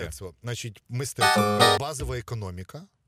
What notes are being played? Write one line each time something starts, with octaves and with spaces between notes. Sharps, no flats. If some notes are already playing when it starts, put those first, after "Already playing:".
G4 D#5 F#5 G#5 A5
G#2 D6
B3 G4 G#4 A#4 D5 D#5